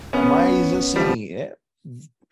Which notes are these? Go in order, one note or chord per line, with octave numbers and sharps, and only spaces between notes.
B3 C#4
F3 G3